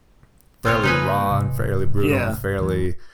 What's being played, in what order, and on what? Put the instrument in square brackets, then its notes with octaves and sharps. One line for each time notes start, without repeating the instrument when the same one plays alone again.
[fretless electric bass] G1 B2 [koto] C4 F4 C#5
[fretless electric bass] C#3 G3 A#3 [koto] D#4 B4 G#5
[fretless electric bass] D#1 G#1 C3
D2 E3